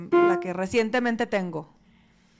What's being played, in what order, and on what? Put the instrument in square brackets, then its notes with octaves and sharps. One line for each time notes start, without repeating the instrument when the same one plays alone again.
[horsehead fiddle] F4